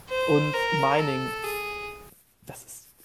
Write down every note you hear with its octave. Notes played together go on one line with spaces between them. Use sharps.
C5
A#4
A4
G#4